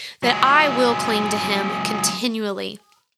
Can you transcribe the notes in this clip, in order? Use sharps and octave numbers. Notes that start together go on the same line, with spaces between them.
F#3 G#3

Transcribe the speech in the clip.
that I will cling to him continually.